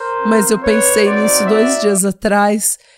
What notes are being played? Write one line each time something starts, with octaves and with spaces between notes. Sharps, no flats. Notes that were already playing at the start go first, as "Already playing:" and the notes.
Already playing: A#4 C5
C4 F4
B4 C#5
C4 D#4 F#4 C5 D5
D5 E5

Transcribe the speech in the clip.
mas eu pensei nisso dois dias atrás